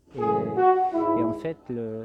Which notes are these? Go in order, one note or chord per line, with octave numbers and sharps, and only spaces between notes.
F#2 C#3 E3 G#3 G#4
F#4
G#1 G#2 G#3 E4